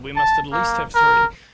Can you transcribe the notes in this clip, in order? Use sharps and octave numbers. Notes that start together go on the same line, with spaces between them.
A5
A#3
A#4